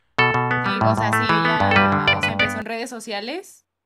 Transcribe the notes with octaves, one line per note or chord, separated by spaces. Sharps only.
B2 A4
B2
B3
G3
A2
A2
A3
E3
B3
G2
A4
G3 B4
D3
G2 D5
G2 B4
B3 D5